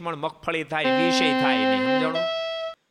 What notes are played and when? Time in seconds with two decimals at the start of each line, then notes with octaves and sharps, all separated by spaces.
0.84 C4
2.15 E5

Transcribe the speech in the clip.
મણ મગફળી થાય, વિષય થાય નહીં, સમજાણું?